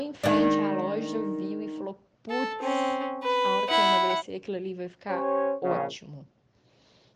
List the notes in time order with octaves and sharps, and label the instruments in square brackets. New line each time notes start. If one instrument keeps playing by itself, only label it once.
[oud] D#3 G#3 D4
[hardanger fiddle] A4
C4 C#4
B4
E4 F#5
[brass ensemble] C#4 G4 C5 C#5
A#1 C#3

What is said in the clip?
em frente à loja, viu e falou: putz, a hora que eu emagrecer, aquilo ali vai ficar ótimo.